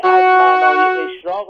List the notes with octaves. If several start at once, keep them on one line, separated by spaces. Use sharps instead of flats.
F#4